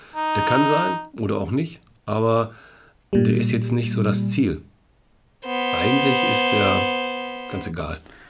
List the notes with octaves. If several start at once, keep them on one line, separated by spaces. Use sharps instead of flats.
D#4
A#2 G3
B3 C5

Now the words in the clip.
Der kann sein oder auch nicht, aber der ist jetzt nicht so das Ziel. Eigentlich ist er ganz egal.